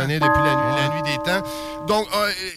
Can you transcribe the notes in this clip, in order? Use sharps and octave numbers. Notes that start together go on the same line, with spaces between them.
D#4 D5 A5 C6 D#6 G#6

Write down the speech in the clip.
connaît depuis la, la nuit des temps. Donc, euh,